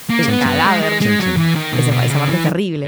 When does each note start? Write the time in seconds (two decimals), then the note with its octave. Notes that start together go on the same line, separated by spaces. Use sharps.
0.10 A#3
0.28 B3
0.46 B3
0.64 G#3
0.82 G#3
1.01 G#3
1.19 F#3
1.37 E3
1.55 D#3
1.74 B2
1.92 B2
2.10 C#3
2.29 E3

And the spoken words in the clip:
el cadáver. Chun, chun. Esa, esa parte es terrible.